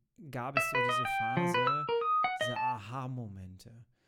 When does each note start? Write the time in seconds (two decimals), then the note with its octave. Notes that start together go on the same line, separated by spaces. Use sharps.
0.57 E5
0.75 B4
0.89 D#5
1.05 G5
1.37 F3
1.54 B4
1.67 E6
1.89 A#4
2.01 D#6
2.24 F#5
2.41 D#5
2.56 A5